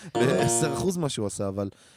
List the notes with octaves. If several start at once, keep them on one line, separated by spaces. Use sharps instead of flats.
A#2
E2
F#2
A#2